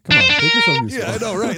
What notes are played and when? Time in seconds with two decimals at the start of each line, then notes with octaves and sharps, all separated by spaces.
0.11 D4
0.20 C5
0.30 D4
0.39 A#4